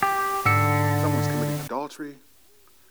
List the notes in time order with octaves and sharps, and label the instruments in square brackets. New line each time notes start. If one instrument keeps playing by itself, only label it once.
[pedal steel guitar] G4
[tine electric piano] G#2 E6 C#7 [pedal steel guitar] D3